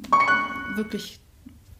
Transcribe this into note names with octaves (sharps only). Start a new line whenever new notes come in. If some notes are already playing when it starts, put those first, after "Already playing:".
C#6
C#7
F#6